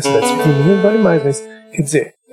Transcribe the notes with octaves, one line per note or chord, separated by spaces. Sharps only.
C#3
B3
A3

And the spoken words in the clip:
Cidades pequenininhas vale mais, mas, quer dizer,